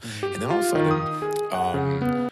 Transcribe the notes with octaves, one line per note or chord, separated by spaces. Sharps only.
G4
F4
D#3
D#6
G#4
F#5
C#3
B3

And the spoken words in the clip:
And then all of a sudden, um,